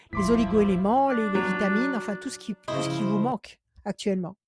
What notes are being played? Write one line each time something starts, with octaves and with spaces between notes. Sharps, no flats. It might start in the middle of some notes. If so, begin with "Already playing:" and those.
E1 A1 A2 F3 E4 C6 D6 B6
D4
F#3
C#3 F3 E4 C5 D#5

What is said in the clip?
les oligo-éléments, les, les vitamines, enfin tout ce qui, tout ce qui vous manque actuellement.